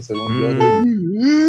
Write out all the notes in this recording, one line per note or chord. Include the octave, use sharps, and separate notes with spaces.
C#6
A4